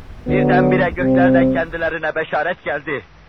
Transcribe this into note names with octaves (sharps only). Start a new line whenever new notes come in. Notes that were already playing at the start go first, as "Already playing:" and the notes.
D3 F#3 B3
C3 G3 C4